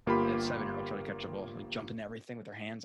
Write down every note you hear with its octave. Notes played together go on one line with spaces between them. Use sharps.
G1 A#3 F4 G4 B5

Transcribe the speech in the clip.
at seven year old try to catch a ball, like jumping everything with their hands